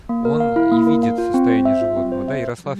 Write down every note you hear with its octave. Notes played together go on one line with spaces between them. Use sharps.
A#3
A#4
F5
E4
A#3
A#4
F5
F4
C4
C5
E5
F4
C4
C5
E5